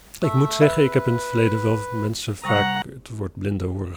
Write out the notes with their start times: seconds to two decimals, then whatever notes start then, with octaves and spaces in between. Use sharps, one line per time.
0.23 A3 E5
0.61 B4 E5
2.44 C3 G3 F#5 A#5 C#6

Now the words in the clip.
Ik moet zeggen, ik heb in het verleden wel mensen vaak het woord blinde horen